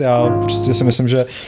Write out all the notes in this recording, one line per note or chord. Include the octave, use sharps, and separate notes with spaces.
D#4
G#1 G#2 F3 G#3 C#4 F4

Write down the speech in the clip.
Já prostě si myslím, že